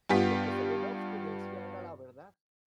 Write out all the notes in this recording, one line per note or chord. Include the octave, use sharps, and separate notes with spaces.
G2 B3 F4 G4 B6